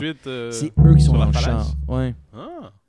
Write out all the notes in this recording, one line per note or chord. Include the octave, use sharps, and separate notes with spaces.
C#2 D3 E3 F3